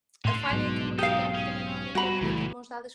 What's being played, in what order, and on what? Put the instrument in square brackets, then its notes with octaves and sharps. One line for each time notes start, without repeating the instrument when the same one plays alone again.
[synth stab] A2 C6 [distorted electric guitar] D3
[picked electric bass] B1 G#2 B2
[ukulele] G4 F5 [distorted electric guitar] A4 A#4 [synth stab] D#6
[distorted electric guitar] C#4
[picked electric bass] G3 [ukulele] F#4 B5 [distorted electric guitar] F#5 A#5
[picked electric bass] C#2 E3 A3 [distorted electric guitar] A#2